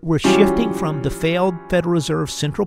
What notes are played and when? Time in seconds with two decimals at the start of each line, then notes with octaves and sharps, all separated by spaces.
0.24 E3 F#3 G3 C#4 F4 G4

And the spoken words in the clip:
we're shifting from the failed Federal Reserve central